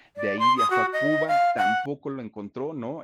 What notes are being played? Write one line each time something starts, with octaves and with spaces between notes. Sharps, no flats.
D5
C6
D#6
F#4
D#5
F5
F#5